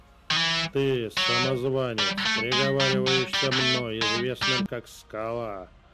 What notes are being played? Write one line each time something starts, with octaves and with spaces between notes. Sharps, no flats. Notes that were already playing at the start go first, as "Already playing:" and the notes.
D#3
E3
F#3
G3
A3
G#3
G3
F#3
G3
A3
G#3
G3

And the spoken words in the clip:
«Ты, самозванец, приговариваешься мной, известным как Скала,